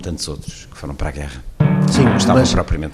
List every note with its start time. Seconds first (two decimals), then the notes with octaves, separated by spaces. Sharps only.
1.60 D3 F#3
1.94 D#1 G2 A#3 C#4
2.09 F#2 A#2 G3 B3